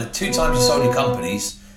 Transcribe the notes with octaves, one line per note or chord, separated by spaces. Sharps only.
B3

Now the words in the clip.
The two times you sold your companies,